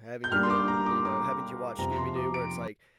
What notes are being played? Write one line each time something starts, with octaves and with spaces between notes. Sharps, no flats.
G6
A#2 G3 A#3 D4 F6
C6
D6
A#5
D6
D6
F2 C3 F3 C4 A#5
C6
D6
D7